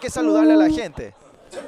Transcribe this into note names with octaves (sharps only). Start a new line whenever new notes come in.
D#4